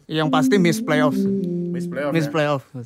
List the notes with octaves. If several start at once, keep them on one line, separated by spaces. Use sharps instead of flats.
C4
A3
C4
G3
F3
D3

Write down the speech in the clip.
Yang pasti miss playoffs. Miss playoff Miss ya? playoff.